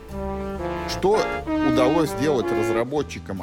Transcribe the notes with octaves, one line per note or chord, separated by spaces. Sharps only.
G3
E2 E3 F3
F3 A#3 D4 G#4 F5
D#4
G3
C#4 F4